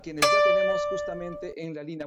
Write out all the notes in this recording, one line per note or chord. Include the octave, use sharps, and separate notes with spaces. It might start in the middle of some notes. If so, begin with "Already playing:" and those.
D5